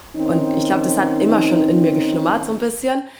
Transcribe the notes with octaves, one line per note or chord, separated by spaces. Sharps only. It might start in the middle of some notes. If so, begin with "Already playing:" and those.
D#3 C4 C#4 D#4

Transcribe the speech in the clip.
Und ich glaube, das hat immer schon in mir geschlummert, so ein bisschen.